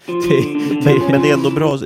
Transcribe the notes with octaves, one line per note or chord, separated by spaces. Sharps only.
F3
F3
D3
D3
D3
F3
C#4
F3
E3
E3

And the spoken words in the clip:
det, det... Men, men, det är ändå bra.